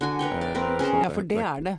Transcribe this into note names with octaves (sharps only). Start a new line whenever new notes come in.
D3 F#4 G#5
A#4 B4 C#5 G5
D5
C4 A#4 B4
C#4 G#4 A#4 C5